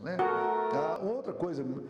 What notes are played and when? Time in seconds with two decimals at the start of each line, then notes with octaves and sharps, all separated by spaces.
0.19 A3 F#4 A#4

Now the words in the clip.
Né? A outra coisa